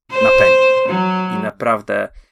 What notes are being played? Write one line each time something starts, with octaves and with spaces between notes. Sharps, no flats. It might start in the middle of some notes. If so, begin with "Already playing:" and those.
C5
F#3